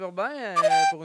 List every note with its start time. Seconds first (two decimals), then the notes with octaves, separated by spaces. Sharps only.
0.56 D6
0.63 D#5
0.70 G5